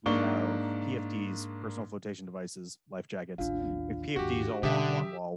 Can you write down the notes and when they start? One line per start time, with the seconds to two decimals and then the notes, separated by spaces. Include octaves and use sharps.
0.06 G#2 A#3 D4 C#6 G7
3.38 A1 D#2 D4 F4 F5
4.16 D#2 G#2 F#4 G4
4.63 B2 D3 C#4 G4 E5 D#6